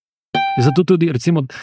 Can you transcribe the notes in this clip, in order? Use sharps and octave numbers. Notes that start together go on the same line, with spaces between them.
G5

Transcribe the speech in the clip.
In zato tudi, recimo,